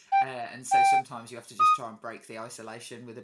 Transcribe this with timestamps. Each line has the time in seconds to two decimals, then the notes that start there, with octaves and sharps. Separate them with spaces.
0.12 G5
0.71 G5
1.59 D#6